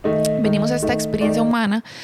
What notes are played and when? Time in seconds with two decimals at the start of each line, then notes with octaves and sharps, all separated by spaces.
0.04 D#3 A3 D#4 D#5
0.44 D#3 A3 D#4
0.82 D#3 A3 D#4
1.21 D#3 A3 D#4 D5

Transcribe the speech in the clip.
venimos a esta experiencia humana